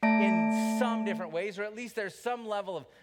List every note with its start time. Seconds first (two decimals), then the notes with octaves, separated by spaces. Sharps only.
0.03 A3 D5 E5 A5 A#6 D7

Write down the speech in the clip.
in some different ways, or at least there's some level of